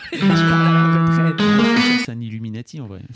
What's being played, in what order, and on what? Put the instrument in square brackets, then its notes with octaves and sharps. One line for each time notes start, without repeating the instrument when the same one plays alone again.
[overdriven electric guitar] G3
E3
G#3
A#3
B3